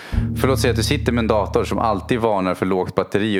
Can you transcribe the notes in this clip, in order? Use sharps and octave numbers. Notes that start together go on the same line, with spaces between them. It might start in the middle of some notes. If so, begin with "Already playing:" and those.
D#2 A2